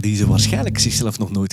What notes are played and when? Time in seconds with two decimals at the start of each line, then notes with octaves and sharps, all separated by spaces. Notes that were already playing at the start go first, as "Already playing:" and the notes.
0.23 G#1 D2